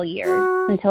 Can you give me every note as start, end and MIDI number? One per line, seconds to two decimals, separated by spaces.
0.25 0.69 66